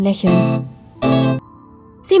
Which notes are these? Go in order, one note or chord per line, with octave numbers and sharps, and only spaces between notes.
C3 E3 A3
C3 E3 A3 D5
C#5
C5